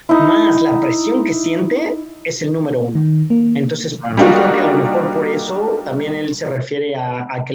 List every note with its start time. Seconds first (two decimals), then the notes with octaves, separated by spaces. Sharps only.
0.09 D#4 E4
2.95 D#3
3.30 A#3
4.17 G3 A#3 D4 D#4 F4 F#4